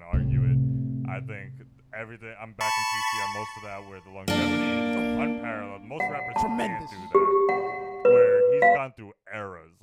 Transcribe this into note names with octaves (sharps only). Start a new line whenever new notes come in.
A2 C3
A5 B5 C#6
A#3 D4
F#5
A5
G4
F#5
B4
F5